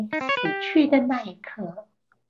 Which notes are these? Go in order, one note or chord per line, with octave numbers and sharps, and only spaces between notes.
D#4
C4
C#5
B4
G4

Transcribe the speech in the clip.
死去的那一刻，